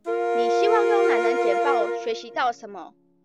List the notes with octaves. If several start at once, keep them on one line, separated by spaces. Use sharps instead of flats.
F4 A#4